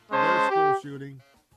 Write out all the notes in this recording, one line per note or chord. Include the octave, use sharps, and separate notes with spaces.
G#3 C#4 C5 A5
G4